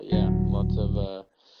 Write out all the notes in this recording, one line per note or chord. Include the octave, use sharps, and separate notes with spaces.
D#1 F#3